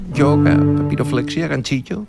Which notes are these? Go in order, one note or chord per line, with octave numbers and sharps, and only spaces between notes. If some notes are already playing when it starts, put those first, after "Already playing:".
G2 D3